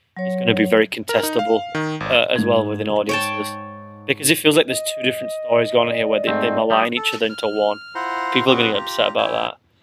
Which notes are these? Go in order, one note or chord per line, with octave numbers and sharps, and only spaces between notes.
F#3 C#5
A#4
D#4
F5
D#3
G#1
G#2 G#6
C#5 G5 A5
D#5
D5
G#2 A3 C4
G3 D#4 D#6
A4
F6
E4 F4 C5 F#5 A#5 C6
C4 C#4 F#4 G#4 B4
F4 G4 A#5
E4 G5 G#5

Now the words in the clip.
is going to be very contestable uh, as well within audiences because it feels like there's two different stories going on here where they, they malign each other into one. People are going to get upset about that.